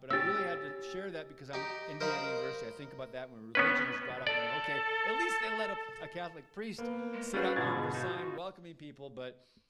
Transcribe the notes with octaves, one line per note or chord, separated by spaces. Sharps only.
C#4 G4 E6 A6
D#4 G4
A#4 C5 D#5 F5 A#5 B5
B3 C#4 B4
A4 D5
A#3 B3
G#3
G3 C#4 D4 F4 F#4 G#4 B4 F#5
G#2 B2 D3 F4 C#6 G#6 A6
D#4 F#4